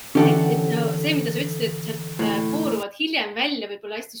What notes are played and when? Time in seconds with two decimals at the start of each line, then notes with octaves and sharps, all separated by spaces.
0.15 D3 E3 C#4 G4 A4 F#5
2.19 A2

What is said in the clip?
Et, et no, see, mida sa ütlesid, et sealt äh, kooruvad hiljem välja võib-olla hästi